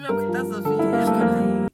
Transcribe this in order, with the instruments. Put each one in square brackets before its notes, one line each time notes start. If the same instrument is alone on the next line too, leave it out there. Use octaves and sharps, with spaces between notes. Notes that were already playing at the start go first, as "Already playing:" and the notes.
[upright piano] G2 A#4
F3
F3
D3 A4
E4
G2
A#3
G2 A3
F2 A#3
G3